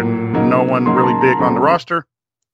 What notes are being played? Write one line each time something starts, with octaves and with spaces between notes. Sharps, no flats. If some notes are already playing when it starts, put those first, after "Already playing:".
Already playing: A2 F#3 A#3
C#3 F#3 A#3 D#4
C#3 F#3 A#3 D#4 C6
A#5
A5
A#5
C#3 F#3 A3 C4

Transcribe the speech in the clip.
and no one really big on the roster.